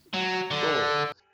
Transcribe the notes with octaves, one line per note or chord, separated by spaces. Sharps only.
F#3
D3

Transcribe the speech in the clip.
そうです。